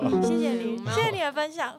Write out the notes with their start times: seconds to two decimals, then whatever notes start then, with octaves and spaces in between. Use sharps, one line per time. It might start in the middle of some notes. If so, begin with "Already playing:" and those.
0.02 C4
0.12 F#3
0.23 A#3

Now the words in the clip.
意，谢谢你，谢谢你的分享。